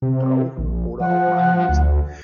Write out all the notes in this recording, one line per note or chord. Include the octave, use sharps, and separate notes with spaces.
C3
A#1
F3 F#5
D2